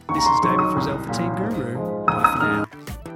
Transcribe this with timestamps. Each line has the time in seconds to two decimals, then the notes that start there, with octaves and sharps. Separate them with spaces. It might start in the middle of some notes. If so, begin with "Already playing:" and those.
0.09 D#2 C#6
0.18 A#5
0.26 C6
0.43 D#3 F#3 C#6
0.59 D#6
0.76 C2
1.09 A#2 F#3
1.41 G#2
1.75 F3 G#3
2.07 D#2 D#6
2.24 D#6
2.40 D#3 G#3 F6